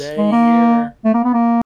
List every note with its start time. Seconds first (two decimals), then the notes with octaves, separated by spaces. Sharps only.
0.17 G#3
0.32 A#3
1.05 A3
1.14 A#3
1.24 B3
1.34 A#3